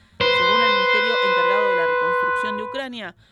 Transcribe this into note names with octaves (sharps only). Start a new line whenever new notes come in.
B4 C5